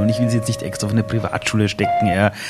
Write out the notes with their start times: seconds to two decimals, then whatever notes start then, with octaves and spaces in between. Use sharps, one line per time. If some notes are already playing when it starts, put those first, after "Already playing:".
Already playing: C#5 D#5
1.83 F5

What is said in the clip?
Und ich will sie jetzt nicht extra auf eine Privatschule stecken, ja,